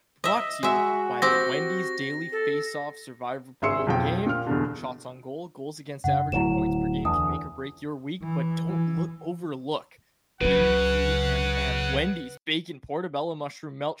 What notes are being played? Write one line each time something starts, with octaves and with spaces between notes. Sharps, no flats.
D#5 E5
G#3 F#4 E5
C4 G4 A#6
A4
G#1 G#4 E5 C6 E6 C#7
B1 F2 G5
A#2 F6
E2 B2 D3
F#2 C#3 D4 F#5
D1 D2 F#3 E4 E7
E2 D3 D#6
E3
E3
C#2 C#3 F#3 B4 F#5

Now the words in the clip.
brought to you by the Wendy's Daily Face-Off Survivor Pool game. Shots on goal, goals against average, and points per game can make or break your week, but don't look overlook BPMM. Wendy's Bacon Portobello Mushroom Melt.